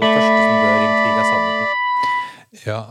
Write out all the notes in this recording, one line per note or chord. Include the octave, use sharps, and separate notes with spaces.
A3 D5 B5